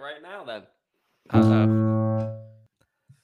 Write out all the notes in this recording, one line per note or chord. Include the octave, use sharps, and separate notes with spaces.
A2